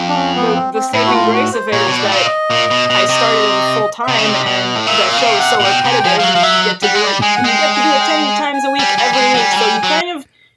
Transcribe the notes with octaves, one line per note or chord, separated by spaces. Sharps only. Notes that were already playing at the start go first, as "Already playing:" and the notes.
Already playing: F2
D4
C#4
B3
C4
C4
A2 E4
F#4
F4
F#4
C5
A#2 C#5
C3
B2
D5
A2
A#2
D#5
A#2
B2
B2
C3
E5
C3 D#5
C#3
C3
B2
A2
A#2 E5
C#3 F5
C3
F#5
A#2
B2 G5
C3
G#5
G5
F3 G#5
F3 F5
F#3
F3 F5
F#3 E5
G3 F#5
G#3
G3 D5
G#3 G#5
F#5
G#3 G5
G#5
G5
G#5
G#5
G3
G3
G3
G#3
F#3
G3
F#3
G3
F#3